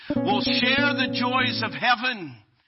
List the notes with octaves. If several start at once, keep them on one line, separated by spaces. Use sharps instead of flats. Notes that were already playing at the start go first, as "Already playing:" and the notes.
D4
A#2 B3 C#4
B3 C#4
A#2 B3 C#4
A#3 C4
A#2 B3 C#4
A#2
A2